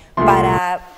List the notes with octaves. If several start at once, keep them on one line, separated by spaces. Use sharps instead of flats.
C2 A#2 A3 C6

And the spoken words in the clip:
para